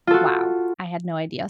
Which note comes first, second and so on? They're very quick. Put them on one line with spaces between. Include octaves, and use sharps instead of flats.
F4 A4 F#4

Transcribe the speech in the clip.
wow, I had no idea.